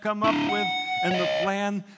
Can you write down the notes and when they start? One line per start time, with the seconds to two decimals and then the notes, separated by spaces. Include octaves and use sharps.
0.24 D4 E4
0.49 F#5
1.11 C#5 D#5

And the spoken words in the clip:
come up with and the plan